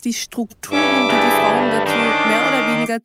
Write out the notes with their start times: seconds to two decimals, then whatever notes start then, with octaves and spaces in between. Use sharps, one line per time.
0.70 B1 G2 E3 C#4 E5 D6
1.10 D2 A3 E4 G#4
1.86 D#3 C#4 D4 C6 D6